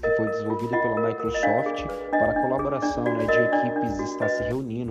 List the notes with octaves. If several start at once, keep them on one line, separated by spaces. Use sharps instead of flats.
A#4 D#5
A#4
F4
F4 D#5 F#5
A#4
A#4
D#5
D4 D5 F5
G#4
B4
D4 D#5
D4
G#4
D4 D5
F#4 D5
D5
A#4 D#5
D4 D5
D4
F#4
B4 D#5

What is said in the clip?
que foi desenvolvido pela Microsoft para colaboração né, de equipes estar se reunindo